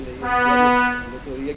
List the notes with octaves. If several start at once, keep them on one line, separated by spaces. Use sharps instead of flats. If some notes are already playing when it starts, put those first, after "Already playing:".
B3